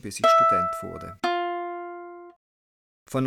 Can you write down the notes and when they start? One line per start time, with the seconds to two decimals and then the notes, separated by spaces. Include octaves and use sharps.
0.24 E5
1.24 F4